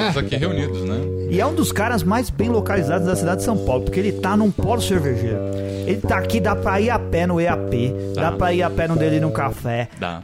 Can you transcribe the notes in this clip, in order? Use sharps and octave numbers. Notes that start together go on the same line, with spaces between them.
G2
A2
G2
F#2
F#2
G2
G2
F#2
F#2
G2
F#2
G2
A2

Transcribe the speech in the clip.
todos aqui reunidos, né? E é um dos caras mais bem localizados da cidade de São Paulo, porque ele tá num polo cervejeiro. Ele tá aqui, dá pra ir a pé no EAP, Dá. dá pra ir a pé no Delirium Café, Dá.